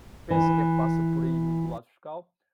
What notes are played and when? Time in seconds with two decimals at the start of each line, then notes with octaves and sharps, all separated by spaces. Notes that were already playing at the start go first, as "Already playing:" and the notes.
0.30 E3